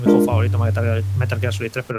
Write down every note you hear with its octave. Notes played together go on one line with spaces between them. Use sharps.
G#3 D4 F4 A#4
G2